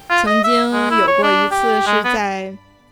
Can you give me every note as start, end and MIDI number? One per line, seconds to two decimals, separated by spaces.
0.10 0.21 65
0.27 0.44 75
0.44 0.62 76
0.73 0.91 56
0.91 1.05 64
1.08 1.23 73
1.23 1.46 62
1.51 1.84 67
1.87 1.99 56
2.05 2.13 59